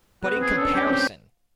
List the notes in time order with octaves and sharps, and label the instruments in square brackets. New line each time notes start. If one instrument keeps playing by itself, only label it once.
[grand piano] B3 [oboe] F#4
[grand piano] C4
[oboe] G#4
[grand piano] C#4
[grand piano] D4 [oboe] A4
[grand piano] C#4 [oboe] G4
[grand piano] C4 [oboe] G4